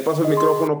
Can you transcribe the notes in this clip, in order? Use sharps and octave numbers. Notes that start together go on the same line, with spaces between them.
D#5
G#4
C6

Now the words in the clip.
paso el micrófono